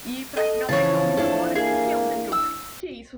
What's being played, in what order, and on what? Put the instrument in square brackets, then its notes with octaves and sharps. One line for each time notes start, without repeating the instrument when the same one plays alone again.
[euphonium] A4 [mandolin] D#5
[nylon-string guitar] C#3 E3 [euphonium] F3 [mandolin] C#5 A5
[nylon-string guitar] D4 E4 A4
[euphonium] A#3 [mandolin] G#4
[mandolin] E6